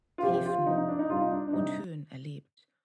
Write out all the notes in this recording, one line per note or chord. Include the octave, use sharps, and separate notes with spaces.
F4
C3 F3 G4
G4
F4
C3 F3 D#4
D#4
D4
D#4
C3 G3 F4
D#4
D4
D4
C3 G3 D#4